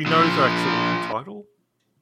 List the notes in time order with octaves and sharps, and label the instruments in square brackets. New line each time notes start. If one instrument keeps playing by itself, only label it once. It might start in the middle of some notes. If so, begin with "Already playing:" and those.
[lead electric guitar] A#2 F3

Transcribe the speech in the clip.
you know the actual title?